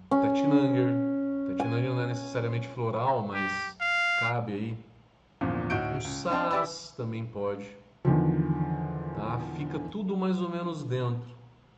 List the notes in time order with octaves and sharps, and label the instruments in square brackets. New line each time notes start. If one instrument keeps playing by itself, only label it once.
[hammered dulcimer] C#4
G#5
[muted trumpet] G4
F5
[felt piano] G#1 E2 A#2 D3 F3
D2 A2 D#4 F#4 G6 D7
C#2
C4 D4 D#5 G5 A5 C6
E4 G4 D5 G5 B5 E6
E2 D3 D#3 F3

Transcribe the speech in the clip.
Tetnanger. Tetnanger não é necessariamente floral, mas cabe aí. Um Sass também pode. Tá? Fica tudo mais ou menos dentro.